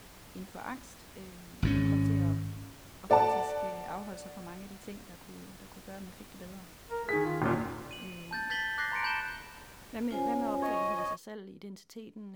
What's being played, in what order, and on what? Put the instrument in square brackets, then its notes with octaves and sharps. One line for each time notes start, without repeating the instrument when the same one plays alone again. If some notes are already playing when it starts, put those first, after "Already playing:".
[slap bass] G#1 G#2 C#4
[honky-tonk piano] A4 D5 F#5 A5
[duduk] A#4
[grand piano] D#3 B6 [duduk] G#4
[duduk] F4
[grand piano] E1 A#2 [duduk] C#4
[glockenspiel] D#7 F#7
A5 G6 A6
G6 A6 B6 F#7 G7
D6 F#6 G6 A6 A#6 C7
A#5 C6 A#6 C#7 D7
A5 B5 G6 A6 E7 G7
[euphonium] C#4 [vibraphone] F4 C5 G#5
[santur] C#5 [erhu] D#5